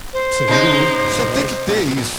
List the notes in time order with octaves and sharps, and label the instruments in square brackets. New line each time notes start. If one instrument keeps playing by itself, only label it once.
[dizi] C5
[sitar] C3 D#4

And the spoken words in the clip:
Sem dúvida. Você tem que ter isso.